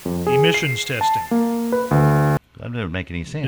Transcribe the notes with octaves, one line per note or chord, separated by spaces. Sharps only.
F2
G#4
C7
A5
A#3
B4
D2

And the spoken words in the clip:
emissions testing. That doesn't make any sense.